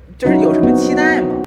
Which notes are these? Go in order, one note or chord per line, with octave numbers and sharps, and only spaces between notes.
F#3 C#4 D#4 E4 F#4
B3 C4 F#4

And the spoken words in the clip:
就是有什么期待吗？